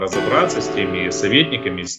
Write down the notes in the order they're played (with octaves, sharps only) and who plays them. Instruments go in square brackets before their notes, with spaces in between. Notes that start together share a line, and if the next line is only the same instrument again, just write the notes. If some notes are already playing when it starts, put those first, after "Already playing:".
[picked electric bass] A#1 D#3 [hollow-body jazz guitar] A3 F#4 [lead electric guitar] C#4 G4